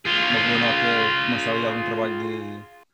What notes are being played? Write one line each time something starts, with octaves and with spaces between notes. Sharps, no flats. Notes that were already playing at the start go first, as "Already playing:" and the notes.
F4 G#4